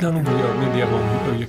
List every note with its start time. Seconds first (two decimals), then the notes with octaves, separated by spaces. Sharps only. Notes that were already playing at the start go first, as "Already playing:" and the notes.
0.23 F#3 G3 F#4 G#4 A4 D#5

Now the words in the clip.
nálunk ugye a médiában, ugye